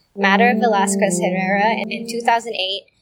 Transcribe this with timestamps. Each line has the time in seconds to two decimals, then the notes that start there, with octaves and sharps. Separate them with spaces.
0.17 G3
0.47 A3
0.75 G3
1.04 F3
1.32 G3
1.60 A3
1.89 A#3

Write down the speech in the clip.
Matter of Velazquez Herrera in 2008